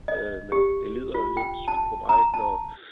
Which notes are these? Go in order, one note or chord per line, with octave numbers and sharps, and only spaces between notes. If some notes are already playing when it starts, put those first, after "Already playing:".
D#5
G4
F4
G5
A5
A#5
A5